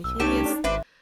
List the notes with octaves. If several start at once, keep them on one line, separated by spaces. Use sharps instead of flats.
B1 E6
C2 A3 C#4 D#4 G4 E7
D4
G#1 D4 B4 C5 E5